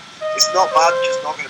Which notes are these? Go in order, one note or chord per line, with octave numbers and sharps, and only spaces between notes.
D#5
C5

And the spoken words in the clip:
It's not bad, just not going